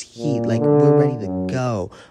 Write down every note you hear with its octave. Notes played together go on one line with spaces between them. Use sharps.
A#2
D3
F#2